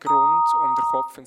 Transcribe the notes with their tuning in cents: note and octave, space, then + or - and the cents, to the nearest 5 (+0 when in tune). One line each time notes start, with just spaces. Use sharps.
A#5 +0 D#6 +0